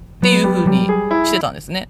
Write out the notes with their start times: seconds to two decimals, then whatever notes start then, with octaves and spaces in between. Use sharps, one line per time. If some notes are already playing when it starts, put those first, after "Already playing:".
0.22 F#3 B3
0.44 G3
0.66 F#3 G3
0.89 G#4
1.11 E4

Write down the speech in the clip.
ていう風にしてたんですね。